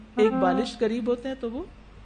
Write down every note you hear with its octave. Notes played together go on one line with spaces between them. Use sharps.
B3
A4
C4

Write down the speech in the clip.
ایک بالش قریب ہوتے ہیں تو وہ